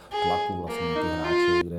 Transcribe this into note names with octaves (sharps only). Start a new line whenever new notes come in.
G#4
A#3
D#4
F4